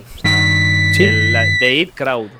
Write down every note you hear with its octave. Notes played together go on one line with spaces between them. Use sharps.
G2 D#3 B6